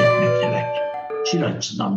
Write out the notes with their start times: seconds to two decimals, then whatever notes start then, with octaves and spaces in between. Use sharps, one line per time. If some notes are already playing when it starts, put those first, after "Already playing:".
Already playing: F#4 D5
0.10 F#4
0.26 B4
0.43 A5
0.60 D5
0.77 D5
0.94 F#5
1.10 A4
1.27 F#5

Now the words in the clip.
etmek demek. Çin açısından